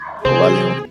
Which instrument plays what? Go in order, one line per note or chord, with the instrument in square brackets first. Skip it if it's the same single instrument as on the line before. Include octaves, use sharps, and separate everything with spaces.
[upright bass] C3 E3 [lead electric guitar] C4 [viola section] G#4 [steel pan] C5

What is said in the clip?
Valeu.